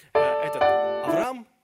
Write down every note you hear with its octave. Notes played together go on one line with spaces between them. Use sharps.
A4 D5
D5 F#5
E4